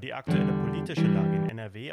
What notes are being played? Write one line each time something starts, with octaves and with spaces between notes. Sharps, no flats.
E2 D3 G3 D4
E3 G3 D4 G4